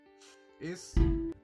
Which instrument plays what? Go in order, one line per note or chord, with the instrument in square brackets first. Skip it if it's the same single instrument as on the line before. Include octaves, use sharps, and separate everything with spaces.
[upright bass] E4